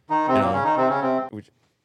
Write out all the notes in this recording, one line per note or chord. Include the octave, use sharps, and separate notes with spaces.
D#3 D#4
C3 C4
A#2 A#3
C#3 C#4
D#3 D#4
C3 C4
C#3 C#4
C3 C4